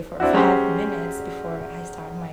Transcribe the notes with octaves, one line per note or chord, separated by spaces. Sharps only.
C4 D4 E4 F#4
F#3 G#3 C#4 F#4 G4 C5